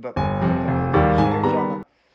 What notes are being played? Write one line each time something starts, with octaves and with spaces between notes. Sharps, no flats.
G1 G#5
F2 C3
F1
D#2 D#3 G3
G#2 G#5
A5
D#3 G3 B3 A#5
B5